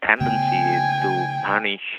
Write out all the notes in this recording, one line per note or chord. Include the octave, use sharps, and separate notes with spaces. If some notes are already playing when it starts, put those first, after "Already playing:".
C#3 A3 B3 G5 G#5